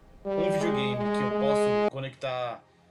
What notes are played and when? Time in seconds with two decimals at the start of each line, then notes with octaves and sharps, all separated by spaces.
0.25 G3
0.60 G#3
0.97 G#3
1.31 G#3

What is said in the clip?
um videogame que eu posso conectar